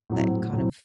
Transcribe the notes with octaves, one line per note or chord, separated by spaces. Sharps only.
A2 F#3 C4
A2 F#3 C4